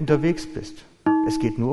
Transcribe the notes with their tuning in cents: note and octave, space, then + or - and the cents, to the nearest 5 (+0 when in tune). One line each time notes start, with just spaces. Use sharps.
D#4 +10
D#4 +40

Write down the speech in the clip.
unterwegs bist, es geht nur